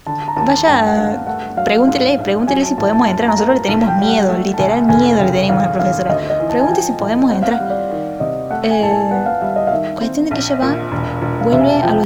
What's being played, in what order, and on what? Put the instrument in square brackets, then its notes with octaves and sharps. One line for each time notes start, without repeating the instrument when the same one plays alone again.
[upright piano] D3 [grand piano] A5
[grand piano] A#5
[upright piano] D#2 [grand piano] A5
[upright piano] G2 [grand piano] G5
[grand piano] F#5
[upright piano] G2 [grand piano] F5
[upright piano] A3 [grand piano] F#5
[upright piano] F#3 [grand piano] F5
[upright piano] G#2 [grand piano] F5
[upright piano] A#1
[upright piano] F#3 [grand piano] G#5
[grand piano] A5
[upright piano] A2 [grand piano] A5
[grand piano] A5
[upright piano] F#2 [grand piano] A5
[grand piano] A#5
[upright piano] A#3
[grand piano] A#5
[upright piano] B1 [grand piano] A5
[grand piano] G5
[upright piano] G3 [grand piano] G5
[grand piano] F#5
[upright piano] A3
[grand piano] A5
[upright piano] C2 [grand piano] G#5
[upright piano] F1 [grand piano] G#5
[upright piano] C#3 [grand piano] G5
[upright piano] G#1 [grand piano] F5
[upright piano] G#1 [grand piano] F5
[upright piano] D2 [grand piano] D#5
[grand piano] D#5
[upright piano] E3
[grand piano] A5
G#5
[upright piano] F3 [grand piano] G5
[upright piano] A2
[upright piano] C4 [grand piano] F#5
[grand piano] F5
F#5
[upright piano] G3
[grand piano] D5
[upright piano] D#3
[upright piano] C3 [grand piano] D#5
[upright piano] A3 [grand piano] F#5
[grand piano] G#5
[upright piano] A2 [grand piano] A5
[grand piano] G#5
[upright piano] B3 [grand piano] F#5
[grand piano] F5
[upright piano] G3 [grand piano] E5
[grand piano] D#5
F5
[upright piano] D#3 [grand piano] E5
[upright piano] C4
A#1
A#2
E1
E1
[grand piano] F5
[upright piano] C3 [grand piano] E5
[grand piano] G#5
A5
[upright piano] F3 [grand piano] G5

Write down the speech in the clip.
vaya, pregúntele, pregúntele si podemos entrar. Nosotros le tenemos miedo, literal miedo le tenemos a la profesora. Pregúntele si podemos entrar. Eh, cuestión de que ella va, vuelve a los